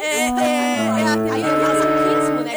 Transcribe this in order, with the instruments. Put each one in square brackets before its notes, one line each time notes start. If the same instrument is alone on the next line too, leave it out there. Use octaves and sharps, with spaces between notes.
[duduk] B3
[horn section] A2 [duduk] A3
[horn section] D3 D#4 [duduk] A4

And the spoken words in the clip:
É, é, Não, é, também é aquele- masoquismo, né?